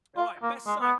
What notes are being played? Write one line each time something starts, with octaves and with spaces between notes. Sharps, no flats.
F4
A#3
G#3
B3